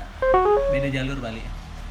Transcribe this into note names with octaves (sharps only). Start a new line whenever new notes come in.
C5
F#4
G#4
C#5